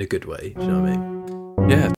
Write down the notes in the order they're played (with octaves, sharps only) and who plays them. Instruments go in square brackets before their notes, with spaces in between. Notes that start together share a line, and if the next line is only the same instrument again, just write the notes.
[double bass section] F#3
[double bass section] A#1 F3 C#4 [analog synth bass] G2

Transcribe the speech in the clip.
a good way. Do you know what I mean? yeah.